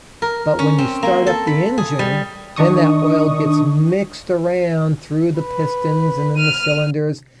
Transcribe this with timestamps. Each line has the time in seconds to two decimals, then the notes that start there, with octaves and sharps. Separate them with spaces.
0.22 A#4
0.59 C#4
0.78 C4
1.03 A#3
1.27 A4
1.47 B5
1.78 G#4
1.99 G3
2.56 D#3 D4 D#5 C#6 D#6
5.39 B4
6.37 F6 D#7